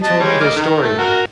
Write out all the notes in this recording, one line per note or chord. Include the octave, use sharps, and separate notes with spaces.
D#5 A5
G3 G#3 C#5
D#5 D6 F6
D#3
A3
F#4 A#4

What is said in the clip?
told me their story.